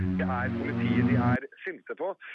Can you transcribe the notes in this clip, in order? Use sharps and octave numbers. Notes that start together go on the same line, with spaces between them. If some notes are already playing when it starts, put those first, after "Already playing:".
Already playing: F#2
A#2
B2